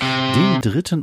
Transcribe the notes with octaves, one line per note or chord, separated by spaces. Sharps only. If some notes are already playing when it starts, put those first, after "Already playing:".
C3